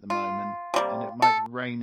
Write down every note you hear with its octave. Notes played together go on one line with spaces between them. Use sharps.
F4
C3 G3 A#3
A4